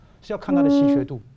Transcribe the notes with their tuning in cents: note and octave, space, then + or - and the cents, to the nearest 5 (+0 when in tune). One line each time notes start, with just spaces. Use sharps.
C#4 +30